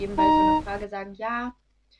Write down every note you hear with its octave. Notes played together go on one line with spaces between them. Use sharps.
D#4 A#5